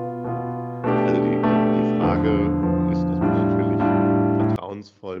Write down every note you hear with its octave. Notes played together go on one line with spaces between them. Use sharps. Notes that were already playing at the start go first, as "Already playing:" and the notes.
Already playing: B2 B3 F4
B2 B3 F4
B2 A3 D4 G4
B2 A3 D4 G4
E2 D3 F3
E2 D3 F3
A2 G3 D4 F4
A2 G3 D4 F4
A2